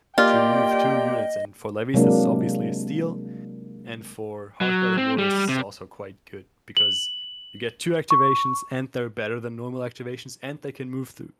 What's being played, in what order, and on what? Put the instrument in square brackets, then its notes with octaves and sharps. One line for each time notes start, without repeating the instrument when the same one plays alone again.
[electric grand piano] A#3 G4 D5 [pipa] F4 [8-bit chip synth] D#5 [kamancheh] G5
[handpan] C3 F#3 G#3 A#3 D4
[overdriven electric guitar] F#3
C4
G3
C3
[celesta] F#7
C#6